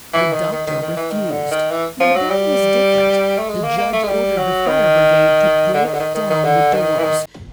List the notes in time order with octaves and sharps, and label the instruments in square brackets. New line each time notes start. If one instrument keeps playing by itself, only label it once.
[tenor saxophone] E3
D#3
D#3
D#3
D#3
E3
D#3
D3
D#3
E3
F3
F#3
G3
A3
G#3
A#3
A#3
A3
G#3
G3
F#3
D#3
D3
D#3
D3
D#3
D#3
D#3
D3
D#3
E3
D#3